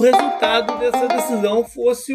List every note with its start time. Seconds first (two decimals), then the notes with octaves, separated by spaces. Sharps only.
0.13 G4
0.19 F4
0.43 D#4
0.69 D4
0.94 C4
1.10 F4
1.18 D#4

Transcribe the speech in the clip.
resultado dessa decisão fosse